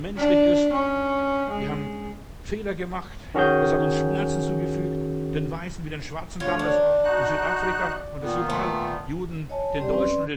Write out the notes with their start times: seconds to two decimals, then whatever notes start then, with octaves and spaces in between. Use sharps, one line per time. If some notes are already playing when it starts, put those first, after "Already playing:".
0.18 D4
0.73 C#4
1.50 G#3
3.34 D#3 C#4 F#4 G#4 G6
6.40 D2 D3 F4 C#5
6.59 D4
6.75 D#3
7.03 D#4 F#4 F#6
8.21 A#2 D#3 B3
8.50 A3
9.49 C#5 D#5 G#5 A5
9.79 G3 C4 G4 D5
9.92 C#4 B4 D5 C6